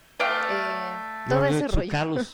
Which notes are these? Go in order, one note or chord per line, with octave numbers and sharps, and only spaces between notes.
A3 D5 F5 G5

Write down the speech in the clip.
Eh, todo ese rollo.